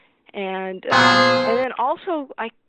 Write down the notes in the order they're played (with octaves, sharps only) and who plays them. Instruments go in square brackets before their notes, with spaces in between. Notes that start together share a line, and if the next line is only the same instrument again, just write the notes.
[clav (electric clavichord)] A#2 F3 B3 [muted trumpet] G#4 [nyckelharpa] C5